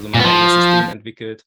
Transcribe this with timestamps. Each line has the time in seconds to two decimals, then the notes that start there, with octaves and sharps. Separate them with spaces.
0.14 A#2
0.19 B3
0.25 F3